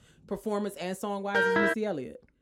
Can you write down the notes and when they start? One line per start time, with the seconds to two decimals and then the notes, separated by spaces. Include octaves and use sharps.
1.35 A#4 G6
1.56 E4